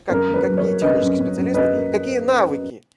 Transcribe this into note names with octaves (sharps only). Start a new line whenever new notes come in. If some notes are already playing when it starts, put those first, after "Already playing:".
F#2 A#4
A#3
B4
F#3
A#4 C#5
A#3
C#3 B4 D#5
F#2
F#2
F#2
F#2 B4 D#5
A#3